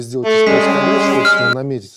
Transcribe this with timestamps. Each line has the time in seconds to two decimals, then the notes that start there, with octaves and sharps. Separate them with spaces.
0.25 A3
0.47 G3 G#3 C#4 B6
1.25 F6